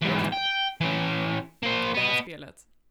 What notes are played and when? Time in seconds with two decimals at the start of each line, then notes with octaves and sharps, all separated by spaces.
0.02 E2 G#2
0.32 G5
0.81 E3 C#4
1.63 A#3 C5
1.94 B3 D#5